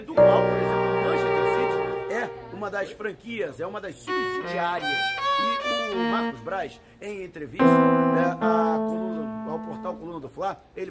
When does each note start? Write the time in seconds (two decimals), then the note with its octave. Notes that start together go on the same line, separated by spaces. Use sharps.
0.17 B1 G4 A#4 D5
4.07 F#4
4.44 F3
4.81 G5
5.21 C#5
5.63 D5
5.95 A#3
7.59 E3 B3 C4
8.41 A3